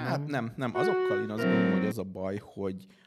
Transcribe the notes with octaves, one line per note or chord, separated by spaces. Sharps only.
F#4
D3 F#3 C4 E4 A#4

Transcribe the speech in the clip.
Hát nem? nem, nem. Azokkal én azt gondolom, hogy az a baj, hogy